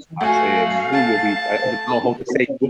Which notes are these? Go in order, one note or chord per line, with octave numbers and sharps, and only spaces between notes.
A3 F#4 F5 G#5
A5